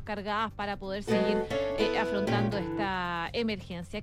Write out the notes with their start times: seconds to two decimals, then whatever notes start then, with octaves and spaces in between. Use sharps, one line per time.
1.07 F#3 G#3 A3 B3 F#4 A4
1.50 C#4 D4 A4 C#5 E5 F5
1.78 B3 E4 A4
2.27 A#2 C#4 G4
2.52 D3 E3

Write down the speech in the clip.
cargadas para poder seguir afrontando esta emergencia.